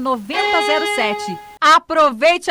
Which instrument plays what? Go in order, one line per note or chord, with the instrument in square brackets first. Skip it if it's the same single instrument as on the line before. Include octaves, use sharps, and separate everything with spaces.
[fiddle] G#4